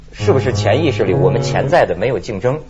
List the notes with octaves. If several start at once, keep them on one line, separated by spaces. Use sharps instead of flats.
G#2
G#2
C#3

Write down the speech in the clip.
是不是潜意识里我们潜在的没有竞争？